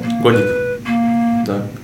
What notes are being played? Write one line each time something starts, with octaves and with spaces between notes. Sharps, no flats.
A#3
B4
A#3